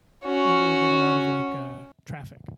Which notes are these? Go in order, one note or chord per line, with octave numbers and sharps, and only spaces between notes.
C#4 F#4